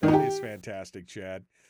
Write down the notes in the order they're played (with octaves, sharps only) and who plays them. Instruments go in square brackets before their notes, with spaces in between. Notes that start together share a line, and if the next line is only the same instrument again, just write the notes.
[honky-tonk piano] D#3
D#4
G4